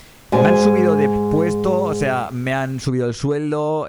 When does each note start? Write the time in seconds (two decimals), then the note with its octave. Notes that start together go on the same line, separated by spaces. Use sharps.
0.32 G#2 G#5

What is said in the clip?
Me han subido de puesto, o sea, me han subido el sueldo.